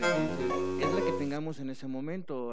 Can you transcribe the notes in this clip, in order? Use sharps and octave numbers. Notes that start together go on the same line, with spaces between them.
F3 D#5
D#3
F2
F#2
F#2 C#5
C#5
A#4
B4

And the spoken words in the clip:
Entonces, es la que tengamos en ese momento.